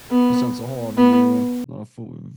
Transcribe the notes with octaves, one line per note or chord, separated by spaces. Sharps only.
B3
B3